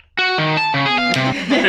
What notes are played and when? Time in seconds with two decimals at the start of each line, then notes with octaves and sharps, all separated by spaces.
0.19 F#4
0.38 D#3
0.57 A5
0.74 C#3
0.86 G#4
0.98 F5
1.16 C3